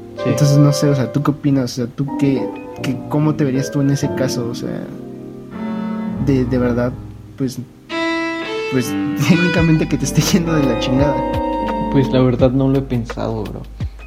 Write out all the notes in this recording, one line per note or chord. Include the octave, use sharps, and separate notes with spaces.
G4 C5 D5
B3 C4 D4 D#5 A#5
B4 A5
A#1 B2
A2
G#4 B4 C#5 D#5 G6
G#1 F#2 F3 F4 E5 A5
F#3 A3
B1 G#2
E4
A4
G2
B4
D3 D#3 G3
B2 B3 C#4 D#4 C5 D#6
C5 A#5
G2 A3